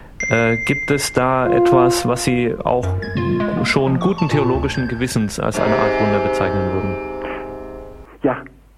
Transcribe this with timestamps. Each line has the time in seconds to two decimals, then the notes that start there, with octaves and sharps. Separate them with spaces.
0.20 C7
1.45 F4
2.83 F#2
3.02 G#6
3.17 F4
3.40 G#3
3.57 A#3
3.87 F3
4.01 C#6
4.18 A5
4.31 A#2
4.55 D2
4.74 G6
5.54 G#2 C3